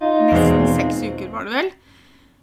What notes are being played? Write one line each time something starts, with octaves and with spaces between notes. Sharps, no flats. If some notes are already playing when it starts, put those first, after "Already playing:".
Already playing: D#4 F4
E2 B2 G#3 C4